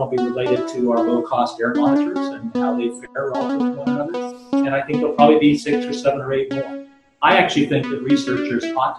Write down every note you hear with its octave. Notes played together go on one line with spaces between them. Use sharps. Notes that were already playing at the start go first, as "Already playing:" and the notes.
F#4
D4
E4
E4
D4
C#4
D4
C#4
B3
C#4
B3
C#4
B3
B3
B3
C#4
B3
A#3
B3
C#4
A#3
B3
C#4
C#4
D4
E4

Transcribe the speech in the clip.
will be related to our low cost air monitors and how they fare relative to one another. And I think there'll probably be six or seven or eight more. I actually think that researchers ought